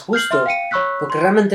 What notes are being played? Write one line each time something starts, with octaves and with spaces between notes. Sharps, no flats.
F6 G6 C7 F#7
E5 C6 F6
F5 G5 C#7 D#7
C#5 B5 C#6 E6 F#6 B6
C6